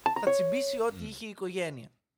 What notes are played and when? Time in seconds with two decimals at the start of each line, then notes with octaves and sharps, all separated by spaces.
0.06 A5
0.16 A#5
0.27 C#5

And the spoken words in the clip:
θα τσιμπήσει ό,τι είχε η οικογένεια.